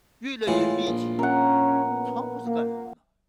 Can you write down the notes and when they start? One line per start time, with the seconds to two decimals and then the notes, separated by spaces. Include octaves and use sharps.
0.47 A2 E3 G#3 F4
0.87 A#1
1.19 C#4 A#4 F#5
1.88 B3
2.44 A#3